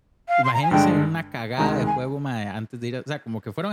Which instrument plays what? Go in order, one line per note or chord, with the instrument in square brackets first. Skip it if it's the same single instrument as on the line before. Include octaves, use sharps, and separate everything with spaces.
[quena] F5
C6
A#5
G#5
[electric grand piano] G2 D3 G#3 D4 [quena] G5
[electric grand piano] D2 C3 D#3 G#3 [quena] A#5
[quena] G#5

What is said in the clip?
imagínense una cagada de juego, mae, antes de ir a, o sea, como que fueron